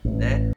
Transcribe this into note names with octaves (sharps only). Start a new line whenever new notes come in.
A1